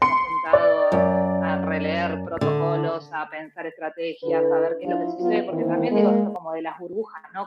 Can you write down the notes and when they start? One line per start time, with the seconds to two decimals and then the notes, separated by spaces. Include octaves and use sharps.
0.02 C6 C#7
0.53 D5
0.92 F#2
2.41 D3
4.24 D3 D4 E4 A4 B4
4.85 F3 D4 E4 F4
5.20 F#3 B3 F4
5.50 D#3 E3 A#3 C4 E4
5.90 G#3 A#3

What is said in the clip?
hemos juntado a releer protocolos, a pensar estrategias, a ver qué es lo que sucede, porque también digo esto como de las burbujas, ¿no?